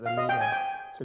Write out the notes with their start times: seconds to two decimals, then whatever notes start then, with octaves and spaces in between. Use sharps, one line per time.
0.06 F5
0.17 D#5
0.29 G5
0.41 G#5
0.52 G5